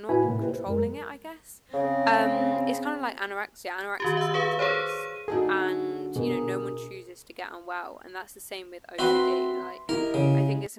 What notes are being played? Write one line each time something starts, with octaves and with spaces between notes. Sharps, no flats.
A2 E4 F#4 B4 G#5 B5
A2 C3 A#3
E4 G4 B4
C5
F#2 G#3 A#4
C#3 C4
D#3 F#4 G4
E5 E6
G#4 B4 F5
G#4 A4 C5 C#5
D#7
D3 A#3 D4 D#4 F#4 G#4 A4
B2 G#4 A#4
C4 F#4 B4 E5 C6
E4 G4 A#4 D#5
C#3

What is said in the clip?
not controlling it, I guess. Um, it's kind of like anorexia. Anorexia is not a choice, and you know, no one chooses to get unwell, and that's the same with OCD. Like, I think it's